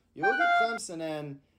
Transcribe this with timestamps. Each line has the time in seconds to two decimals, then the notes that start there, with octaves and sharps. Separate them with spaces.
0.23 G5
0.31 F#6
0.40 F5